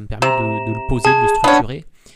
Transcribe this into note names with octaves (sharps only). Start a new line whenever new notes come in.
C3 A#5 E7
G#4 A5 G#6
B3 C#4 D4 F#5